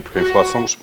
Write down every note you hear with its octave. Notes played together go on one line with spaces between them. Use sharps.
F#4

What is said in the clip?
Porque a inflação,